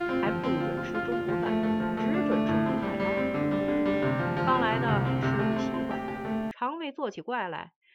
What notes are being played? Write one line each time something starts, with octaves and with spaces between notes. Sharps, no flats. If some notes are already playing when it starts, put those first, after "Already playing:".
Already playing: F4
C4
F3
C4
F4
F4
F4
F4
F3
A3
A3
F3
A3
D4
A3
A2
C4
G3
G3
C4
D3
G3
D3
G3
C3
F3
F3
C4
C3
C2
C4
C3
A3
C4
C4
G4
G4
A3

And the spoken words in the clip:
还不准吃中国饭，只准吃红菜汤。刚来的吃不习惯，肠胃做起怪来，